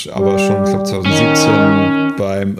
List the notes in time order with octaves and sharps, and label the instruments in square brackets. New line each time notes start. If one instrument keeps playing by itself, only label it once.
[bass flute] G3
[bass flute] D#3 [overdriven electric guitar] C#4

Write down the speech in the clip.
aber schon, ich glaube, 2017 beim